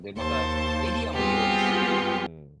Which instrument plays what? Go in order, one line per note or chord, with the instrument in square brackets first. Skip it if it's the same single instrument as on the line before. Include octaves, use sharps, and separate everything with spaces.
[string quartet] D#2 C5 A5
G3 B3 C4 F4 G4 G#4